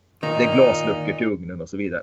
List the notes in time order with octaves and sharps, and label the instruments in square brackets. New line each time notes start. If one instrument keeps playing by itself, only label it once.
[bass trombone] A#2 [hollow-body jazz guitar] D#3 [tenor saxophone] D#4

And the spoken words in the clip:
Det är glasluckor till ugnen och så vidare.